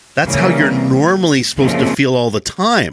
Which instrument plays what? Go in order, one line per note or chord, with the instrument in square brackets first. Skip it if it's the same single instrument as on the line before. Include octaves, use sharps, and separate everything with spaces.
[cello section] D#2 C#3 E3 G3 A#3
D#2 C#3 F3 A3 C4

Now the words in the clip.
That's how you're normally supposed to feel all the time.